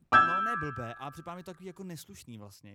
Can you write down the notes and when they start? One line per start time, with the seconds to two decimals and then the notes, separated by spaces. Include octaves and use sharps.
0.12 D6 E6 G6 G#6